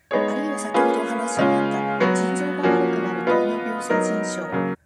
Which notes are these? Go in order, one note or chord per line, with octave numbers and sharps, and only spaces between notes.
G#3 B3 D#4 G#4 C#5
A#3 C#4 F4 G#4 B4
C#3 G#3 C#4 F4
F#3 B3 F#4
F3 A#3 C#4 F#4
B3 F4 B4 D#5
F#3 B3 D#4 A#4
C#3 F#3 A#3